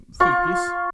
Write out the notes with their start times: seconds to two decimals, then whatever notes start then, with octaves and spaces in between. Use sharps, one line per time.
0.20 F4 C#6